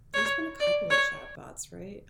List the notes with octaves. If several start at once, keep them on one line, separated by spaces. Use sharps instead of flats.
C#5
D5
C#5